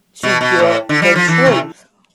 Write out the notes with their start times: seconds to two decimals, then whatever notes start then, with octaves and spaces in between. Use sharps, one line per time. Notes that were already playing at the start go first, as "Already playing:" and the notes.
0.23 B2
0.41 B2
0.59 A2
0.89 D3
1.02 G3
1.16 F3
1.28 E3
1.46 C3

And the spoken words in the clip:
to get the truth.